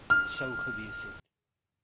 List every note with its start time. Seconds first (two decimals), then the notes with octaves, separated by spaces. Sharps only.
0.10 F6